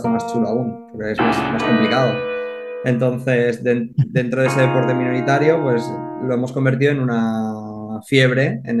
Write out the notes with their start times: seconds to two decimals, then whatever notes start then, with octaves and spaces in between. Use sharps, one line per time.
0.04 A#3
1.19 D2 A#2 C#3 E3 A4
1.60 D3 A3 D#4 B4
4.46 D#4 F4 G#4 C#6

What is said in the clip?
hace más chulo aún, porque es más, más complicado. Entonces, den- dentro de ese deporte minoritario, pues lo hemos convertido en una fiebre en